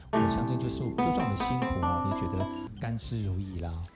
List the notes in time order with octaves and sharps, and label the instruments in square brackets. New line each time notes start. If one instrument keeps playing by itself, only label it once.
[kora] C3 E3 G3 A3
B3
C4
B3
C4
D4
E4
E4